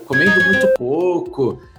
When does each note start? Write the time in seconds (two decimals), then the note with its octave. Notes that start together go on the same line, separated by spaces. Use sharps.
0.13 F#3 G#6
0.26 D#4
0.40 C#4
0.53 C4